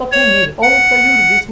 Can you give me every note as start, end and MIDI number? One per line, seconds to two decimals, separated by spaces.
0.12 0.44 73
0.62 1.39 78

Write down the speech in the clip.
av penger, alt av jordisk